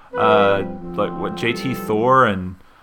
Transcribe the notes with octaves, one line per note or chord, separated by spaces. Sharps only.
G2 F3 C4 B4
F2 D3 F3 C4
F2 E3 G3 C4 A4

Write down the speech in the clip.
uh, like what JT Thor and